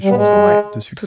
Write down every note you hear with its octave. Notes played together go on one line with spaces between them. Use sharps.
G3
B3
G#3